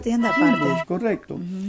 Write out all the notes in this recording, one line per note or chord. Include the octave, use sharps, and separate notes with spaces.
E5 B5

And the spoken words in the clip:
tienda aparte. correcto.